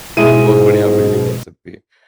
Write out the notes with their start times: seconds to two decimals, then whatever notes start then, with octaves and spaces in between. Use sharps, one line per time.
0.17 G#2 B2 G#3 E4 D#7